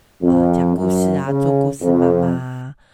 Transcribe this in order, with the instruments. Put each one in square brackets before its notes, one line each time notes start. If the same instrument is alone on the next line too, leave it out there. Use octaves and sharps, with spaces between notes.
[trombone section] F2
F#2
C#3
F2